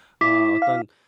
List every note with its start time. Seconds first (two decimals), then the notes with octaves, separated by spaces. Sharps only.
0.21 E4 D6 B6
0.62 F5